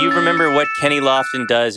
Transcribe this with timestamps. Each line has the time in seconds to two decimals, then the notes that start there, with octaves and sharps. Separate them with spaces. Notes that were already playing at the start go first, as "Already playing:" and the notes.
Already playing: C#4 E6
0.11 A6
0.37 C#7
0.64 E7
0.90 D7
1.16 F#6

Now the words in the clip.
you remember what Kenny Lofton does